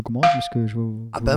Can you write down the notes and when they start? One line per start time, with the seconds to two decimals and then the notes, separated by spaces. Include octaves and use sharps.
0.23 F5